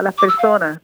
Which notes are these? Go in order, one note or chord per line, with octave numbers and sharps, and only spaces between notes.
D6
E6
F5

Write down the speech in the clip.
las personas